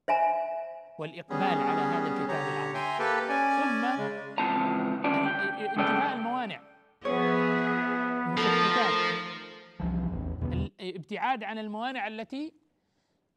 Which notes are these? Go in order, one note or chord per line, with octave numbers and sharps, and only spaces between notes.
C5 E5 G#5 A#5
G3 B3 C#4 G#4
D3 G4 C#5 A#5
E5 G5 G#5 A#5 C6
A#3 G4 A4 B4
C#4 D5 G#5
C#3 G#3
C#2 E3 F3 C4 A5 A#5
D2 D#3 G3 C#4 D5 A5
G5
C#2 F#2 C#3 A4 D5 G5
F3 B3 G#4 C#5 E5
F3 A3 D#4 A4 A#4
C2 E3 F3
A1 E2
E2 B2 D3 B3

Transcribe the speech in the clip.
والإقبال على هذا الكتاب العظيم. ثم انتفاء الموانع. مشتتات. الابتعاد عن الموانع التي